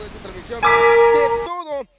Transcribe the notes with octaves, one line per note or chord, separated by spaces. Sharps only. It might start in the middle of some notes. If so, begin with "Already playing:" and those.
A#4 G#5 D6 B6